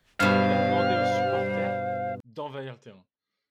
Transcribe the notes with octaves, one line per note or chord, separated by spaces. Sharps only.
G2 B2 G3 C5 F5